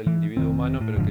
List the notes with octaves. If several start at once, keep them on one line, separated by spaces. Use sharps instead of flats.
E3
F1 D#3 C4
A2
F#1 G#2 D3 F3